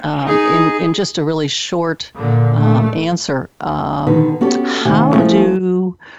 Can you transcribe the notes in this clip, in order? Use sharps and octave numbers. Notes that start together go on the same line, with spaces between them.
D#4 G#4
A#2 D3
A#2 A3
B2 D3 D#3 D#4 B4
B3 C#4 F#4 G4 A4
C3 D#3 A3 F#5 G#5
F3 G#3 A3 C#4 E4 F4